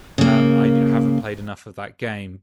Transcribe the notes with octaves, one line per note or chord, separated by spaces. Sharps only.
C#3 A#3